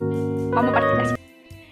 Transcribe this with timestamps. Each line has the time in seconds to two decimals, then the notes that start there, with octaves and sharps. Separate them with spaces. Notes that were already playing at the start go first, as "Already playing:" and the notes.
Already playing: G#2 D#3 A#3 C#4 F#4 A#4
0.53 B4
0.63 D#5
0.74 C#5
0.83 D#5
0.93 A#2 G#3 B3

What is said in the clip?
Vamos a partir así.